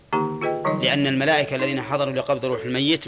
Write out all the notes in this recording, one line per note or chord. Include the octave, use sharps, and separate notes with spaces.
D3 D#3 A#3 D#4 G4 A#5
F4 G#4 B4 D#5 G5
D3 E3 F#3 G3 D#4 C#5
A4
D#4 C#5
A4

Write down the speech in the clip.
لأن الملائكة الذين حضروا لقبض روح الميت